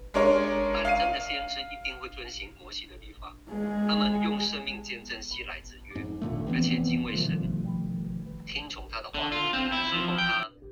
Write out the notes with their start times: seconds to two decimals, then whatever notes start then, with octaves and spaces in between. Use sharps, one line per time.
0.14 G#3 D4 A#4 C#5
0.85 F5 F6 C7 D#7
3.49 G#3 G#4
5.95 F2 G#2
6.21 D#2 A#2 D3 A3
6.47 F1 E3 B3 C4
7.12 B2 D3 D#3 F3 G3 A3
9.14 D3
9.32 F4
9.53 C4
9.72 E4
9.92 F3
10.18 G5